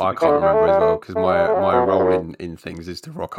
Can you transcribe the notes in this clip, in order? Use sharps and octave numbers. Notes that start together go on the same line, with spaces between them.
E3
D3
G3
A3
G3
A3
A3
F#3
G3
A3
F#3
G3
B2
G2
G2
F#2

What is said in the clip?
I can't remember as well because my my role in in things is to rock